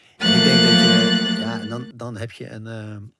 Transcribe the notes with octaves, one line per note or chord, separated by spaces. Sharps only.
F3 F#3 A3 A#3 F#6 A6